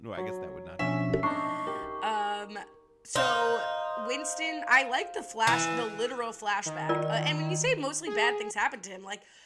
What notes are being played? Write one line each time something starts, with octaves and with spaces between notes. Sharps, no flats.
F#3
B2 F3 C#4 D4 E5
D4 D#4 C#6 C7
G4 A#4
D#4 C5 F5
E3
D#3
F4 A#4 D5
G#4